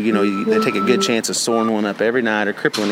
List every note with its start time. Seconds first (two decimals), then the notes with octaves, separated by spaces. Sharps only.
0.12 G3 E6
0.46 A3
0.81 G3
1.50 D6